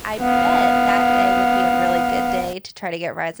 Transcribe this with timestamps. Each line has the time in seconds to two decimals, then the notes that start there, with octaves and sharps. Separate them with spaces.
0.20 B3 F5